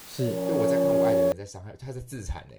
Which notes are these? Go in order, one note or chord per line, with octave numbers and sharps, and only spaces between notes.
A#2 F3 A#3 C#4 C#5